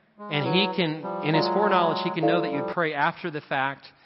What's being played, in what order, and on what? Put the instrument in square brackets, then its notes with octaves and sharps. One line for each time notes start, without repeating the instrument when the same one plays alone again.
[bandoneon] G#3
G3
[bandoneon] F#3 [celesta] E4 G#4 B4
[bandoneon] F3 G3
[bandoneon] F#3 G#3 [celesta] F4 A#4 D5 F5 A#5
[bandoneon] F#3 G#3 [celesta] E4 A4 D5 F5
[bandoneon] F3 G3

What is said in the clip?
and He can, in His foreknowledge, He can know that you'd pray after the fact